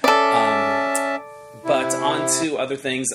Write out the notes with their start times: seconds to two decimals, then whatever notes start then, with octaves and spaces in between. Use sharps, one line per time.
0.04 C#4 A4 D5 E5 A5
1.65 C3 E4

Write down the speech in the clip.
Um, but on to other things.